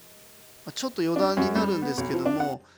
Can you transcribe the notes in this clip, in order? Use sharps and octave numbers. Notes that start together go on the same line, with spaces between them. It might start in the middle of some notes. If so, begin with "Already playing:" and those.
D4
F#2
G3
B3
B1
F3
D4
F#5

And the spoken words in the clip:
ちょっと余談になるんですけども